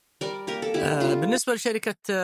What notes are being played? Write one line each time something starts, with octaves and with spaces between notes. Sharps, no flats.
G3 A#4 D5
A#3 G4 A#4
A4
D3 E4 G4
G3 D4 F4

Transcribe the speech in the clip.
آه، بالنسبة لشركة